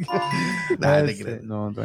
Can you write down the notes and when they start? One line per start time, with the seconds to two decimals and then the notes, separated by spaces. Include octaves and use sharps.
0.08 G3 D4 F4 B5
0.22 B5
0.31 B6
0.38 A6
0.52 B6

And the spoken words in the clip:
Que- no.